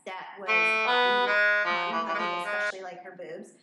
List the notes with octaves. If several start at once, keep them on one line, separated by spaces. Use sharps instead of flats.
A3
B3
G#3
F3
E3
E3
G#3
F3
G#3